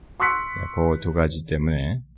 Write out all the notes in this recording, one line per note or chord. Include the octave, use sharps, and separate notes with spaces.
C6 C#6 E6 F#6 B6 C#7